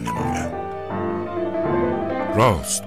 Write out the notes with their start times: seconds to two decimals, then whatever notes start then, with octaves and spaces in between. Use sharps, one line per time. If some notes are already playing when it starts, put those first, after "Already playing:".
0.07 B5
0.16 E1 E2 D3 A5
0.24 G5
0.34 F5
0.44 D5
0.52 G4
0.90 G1 G2 F3 A3
1.26 F4
1.36 E4
1.45 D4
1.54 E4
1.63 E2 D3 F3 A3 F4
1.73 C5
1.82 B4
1.92 G4
2.01 E4
2.09 C4
2.19 D4
2.29 E4